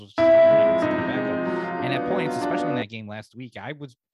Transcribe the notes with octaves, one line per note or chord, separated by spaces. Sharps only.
C3 E4
C3
G#3
F3
C3 D#4
C3
G#3
F3
F#3
F4
D4
B3
F#3
F4
D4
B3